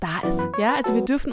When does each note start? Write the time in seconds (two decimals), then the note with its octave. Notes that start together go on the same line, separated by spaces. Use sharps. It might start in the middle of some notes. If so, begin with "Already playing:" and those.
0.23 F#2 E3 B3 D5
0.39 B4
0.54 C#5
0.69 B4
0.84 F#3 B3 A4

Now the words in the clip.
da ist. Ja, also wir dürfen